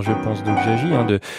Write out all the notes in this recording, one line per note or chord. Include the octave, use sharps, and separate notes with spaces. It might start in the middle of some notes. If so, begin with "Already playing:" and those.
F#2 D#3 F#3 B3 G5
F#2 D#3 F#3 B3 G5
F#5
G5
D#3 F#3 B3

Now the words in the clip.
Je pense donc j'agis, hein, de,